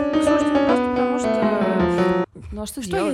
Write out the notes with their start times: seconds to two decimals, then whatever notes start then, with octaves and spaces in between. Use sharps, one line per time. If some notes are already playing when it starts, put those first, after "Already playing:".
Already playing: C#4 D4
0.13 D#4
0.27 D4
0.41 D4
0.55 C#4
0.69 B3
0.96 B3
1.24 A3
1.42 G#3
1.61 F#3
1.80 F3
1.98 F#3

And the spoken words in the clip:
Ну, слушайте, ну просто потому что ну а что, что делать?